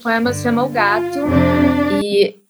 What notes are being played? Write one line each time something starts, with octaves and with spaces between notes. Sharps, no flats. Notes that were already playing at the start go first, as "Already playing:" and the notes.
G2 D3
F4
F2 C3 D4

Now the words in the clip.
poema se chama O Gato, e